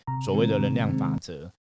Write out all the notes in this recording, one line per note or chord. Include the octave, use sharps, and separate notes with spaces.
C3 A#5
D#3 G#3 C4
C3
D#3 G#3 C4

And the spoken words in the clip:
所谓的能量法则。